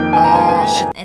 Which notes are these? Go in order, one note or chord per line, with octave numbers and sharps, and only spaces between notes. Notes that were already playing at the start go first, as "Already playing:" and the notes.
Already playing: F2 D#3 A#3 G5
G#5
A#5
G#5
G#5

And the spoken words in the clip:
あーなんか嫉妬ね。